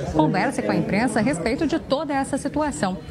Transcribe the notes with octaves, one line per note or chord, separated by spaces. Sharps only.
D#3
G#2